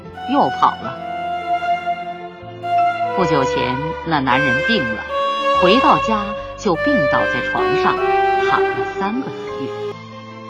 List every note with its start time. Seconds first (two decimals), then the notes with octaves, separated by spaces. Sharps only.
0.17 F#5
1.00 F5
2.64 F5
3.05 B4
4.29 C5
5.12 C#5
6.76 D5
7.17 C5
7.59 F#4
8.00 G4
9.23 G#4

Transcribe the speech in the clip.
又跑了。不久前那男人病了，回到家就病倒在床上。躺了三个多月，